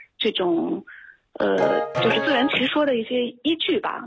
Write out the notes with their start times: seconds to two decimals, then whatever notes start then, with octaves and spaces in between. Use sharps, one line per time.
1.58 A#3 G#4 D#5
1.95 B2 D#3 F3 C4
2.10 C#4 D#4 G#4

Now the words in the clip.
这种，呃，就是自圆其说的一些依据吧。